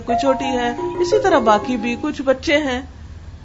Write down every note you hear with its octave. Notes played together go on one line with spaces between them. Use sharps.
F5
A#5
D4
D4
F4
F4
C5
G4
G4
D4
D4